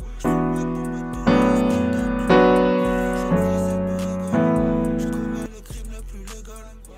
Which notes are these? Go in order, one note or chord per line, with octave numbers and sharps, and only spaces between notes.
E3 B3 D4 F#4 B4
A2 F#3 B3 D4
F#3 B3 D4 F#4 B4
F#2 F#3 A3
A2 E3 B3 E4 B4